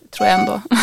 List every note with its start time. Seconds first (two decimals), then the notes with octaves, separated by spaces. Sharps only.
0.19 F#5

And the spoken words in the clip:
Tror jag ändå.